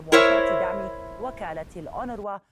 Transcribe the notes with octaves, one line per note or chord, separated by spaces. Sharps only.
E4 A#4 C5 C#5 E5